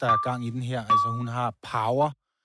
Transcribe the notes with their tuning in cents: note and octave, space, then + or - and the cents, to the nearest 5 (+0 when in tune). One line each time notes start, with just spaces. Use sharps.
D6 +5
D6 -45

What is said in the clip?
der er gang i den her. Altså, hun har power,